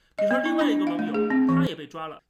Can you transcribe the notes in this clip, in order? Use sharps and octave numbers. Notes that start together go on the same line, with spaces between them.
D#5
B3
E4
D4
F5
A3
G#4
C4
E3